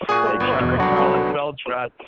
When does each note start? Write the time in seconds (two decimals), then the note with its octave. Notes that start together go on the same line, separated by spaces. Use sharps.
0.09 A#2 F#4 G#4 G#5 D#6
0.40 G1 B3
0.60 E2 B2
0.80 C2 D3 F#3 G3 F#4
0.97 D3 B3 C#4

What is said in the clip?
and, Car- and Carlos Beltran